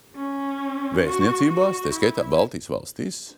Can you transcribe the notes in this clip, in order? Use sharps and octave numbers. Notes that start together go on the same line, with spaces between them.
C#4
F#4
F#4
E4